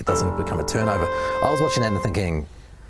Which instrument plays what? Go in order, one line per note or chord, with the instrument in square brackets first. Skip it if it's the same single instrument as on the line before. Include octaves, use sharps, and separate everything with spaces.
[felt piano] F1 A4 E6
[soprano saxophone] C5